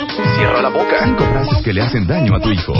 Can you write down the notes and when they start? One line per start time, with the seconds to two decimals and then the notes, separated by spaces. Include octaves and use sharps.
0.18 G#3 B4
0.38 D#4 G#4
0.59 G#3 A#4
0.79 D#4 G#4
1.00 G#3
1.20 D#4 G#4